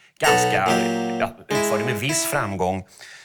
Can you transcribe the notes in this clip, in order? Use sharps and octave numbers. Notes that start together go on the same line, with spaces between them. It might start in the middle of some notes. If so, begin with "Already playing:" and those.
B1 B3 A4 F#5 A#5
A#2 F#3 G4
G#3 E4
E4